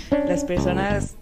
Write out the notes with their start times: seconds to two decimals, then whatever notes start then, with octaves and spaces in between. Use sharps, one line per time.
0.12 C#4 D4
0.57 C#2
0.90 G1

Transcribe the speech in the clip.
las personas